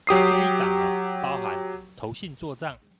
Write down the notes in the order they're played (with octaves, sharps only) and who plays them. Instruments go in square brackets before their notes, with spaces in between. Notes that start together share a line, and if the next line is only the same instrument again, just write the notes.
[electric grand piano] F#3 G4 D#6 C7